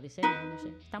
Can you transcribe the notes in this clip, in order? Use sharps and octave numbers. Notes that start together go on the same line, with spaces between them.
D#4 B4